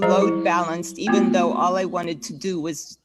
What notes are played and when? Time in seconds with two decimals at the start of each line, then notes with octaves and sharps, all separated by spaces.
0.02 F#3 G3 G#4 C5 D#5 A#5
0.22 E4
1.07 A3 B3 F4 F#4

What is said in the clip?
load balanced, even though all I wanted to do was